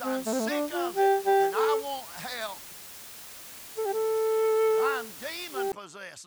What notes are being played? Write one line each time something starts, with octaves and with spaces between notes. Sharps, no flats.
C4
A3
C4
A3
D4
F4
G4
G4
A4
A4
G4
A4
G4